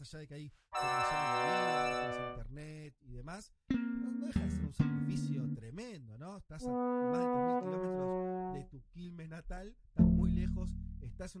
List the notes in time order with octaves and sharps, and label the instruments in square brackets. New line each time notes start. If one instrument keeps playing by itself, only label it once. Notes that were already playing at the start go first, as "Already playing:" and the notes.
[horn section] B2 D5 [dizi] F#5 [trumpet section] G5 A#5 C6 [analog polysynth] E6
[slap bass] A#3 C4
D#2 F#3 G3 A#3
D3 A#3 B3 C#4
[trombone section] B3
F#3
[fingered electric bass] D1 C#2 F3 A3